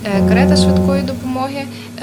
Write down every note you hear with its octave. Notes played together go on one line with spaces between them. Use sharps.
F2 F#3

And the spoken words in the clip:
карета швидкої допомоги,